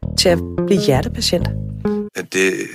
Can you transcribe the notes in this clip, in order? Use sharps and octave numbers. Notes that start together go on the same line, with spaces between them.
D#1
F2
F3
G#3
D#1
G#1
G#3